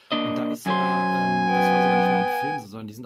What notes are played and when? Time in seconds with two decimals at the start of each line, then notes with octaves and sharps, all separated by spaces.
0.12 A#3 D4 D#5
0.66 F#2 F#3 C5 G#5
1.49 B3 G5